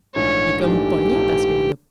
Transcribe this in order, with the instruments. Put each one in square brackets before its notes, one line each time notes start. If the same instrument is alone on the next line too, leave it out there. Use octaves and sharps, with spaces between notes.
[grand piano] A#1 G#2 E3 A3 D4 [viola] C#5
[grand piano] A#1 G#2 E3 A3 D4 [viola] G4
[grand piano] A#1 G#2 E3 A3 D4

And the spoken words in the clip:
il est comme pogné parce qu'il a